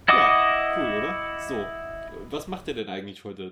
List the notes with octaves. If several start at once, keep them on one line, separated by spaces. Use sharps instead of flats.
E4 D#5 F#5 D6 D#6